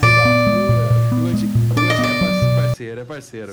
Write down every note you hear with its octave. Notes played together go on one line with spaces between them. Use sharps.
A#2 D5
B3
G#3
A#2
A#2
B3
G#3
A#2
D4 D5
D#5
B3 D5
F#3
B2